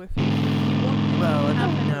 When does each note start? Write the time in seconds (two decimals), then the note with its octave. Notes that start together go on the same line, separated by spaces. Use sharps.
0.17 G#2 D3